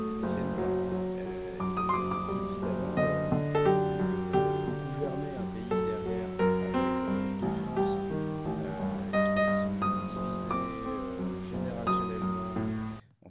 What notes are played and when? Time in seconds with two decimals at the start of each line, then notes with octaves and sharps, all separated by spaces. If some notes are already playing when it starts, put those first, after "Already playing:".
Already playing: F#3 A3 D#6
0.23 F#1
0.58 F#3
0.91 F#3
1.26 F#3
1.60 F#2 D6
1.77 D#6
1.89 C6
1.94 F#1 D6
2.11 D6
2.28 G3
2.62 F#1
2.97 D3 D#5
3.32 D3
3.55 A4
3.65 F#2 G4
4.00 F#2
4.33 D3 G4
4.68 D3
5.02 F#3
5.37 F#2
5.71 F#2 A4
6.06 F#3
6.39 F#2 A#4
6.74 C4
7.07 G2
7.42 A1
7.77 G2 G4
8.10 D#3
8.45 A1
8.80 G2
9.13 G2 D#5
9.36 D#5
9.48 G2
9.82 F#1 D#6
10.16 F#1
10.51 C4 D6
10.85 C4
11.19 F#2
11.53 F#1
11.87 F#2 D#6
12.22 F#2
12.56 A2